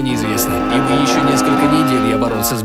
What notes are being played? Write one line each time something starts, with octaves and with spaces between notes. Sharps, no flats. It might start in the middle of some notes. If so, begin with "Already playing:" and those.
Already playing: D4
F2
G#2 C4
A#2
G#2
A#2
G#2
A#2
G#2
A#2
G#2
A#2
G#2
A#2
G#2
G#2
G2
G#2
A#2 A#3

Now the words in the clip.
не известно, ибо еще несколько недель я боролся с